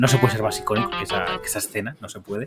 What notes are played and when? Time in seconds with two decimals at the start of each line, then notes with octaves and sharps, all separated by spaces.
0.08 G3 F4 G4
0.42 F#4 G#4
0.76 G3 F4 G4
0.93 F3
1.11 F#3 A4 B4
1.28 F#3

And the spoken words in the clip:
No se puede ser más icónico que esa, que esa escena, no se puede.